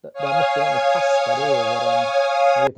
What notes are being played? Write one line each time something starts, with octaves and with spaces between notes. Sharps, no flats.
C#5 F5 G#5 D#6